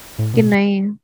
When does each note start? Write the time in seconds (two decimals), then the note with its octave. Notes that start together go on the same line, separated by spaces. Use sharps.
0.18 A2
0.34 B2